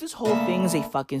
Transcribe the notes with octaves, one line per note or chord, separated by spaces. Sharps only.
G2 C#3 F#3 A3 A#3 E5